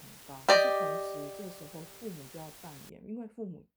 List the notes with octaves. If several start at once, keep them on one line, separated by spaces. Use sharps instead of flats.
G4 D5 D#5